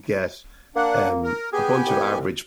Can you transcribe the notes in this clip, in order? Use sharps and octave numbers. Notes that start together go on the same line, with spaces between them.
A#3 D4 F#5
A#4
B3 G4 G#4 G#5
C2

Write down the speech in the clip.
get um, a bunch of average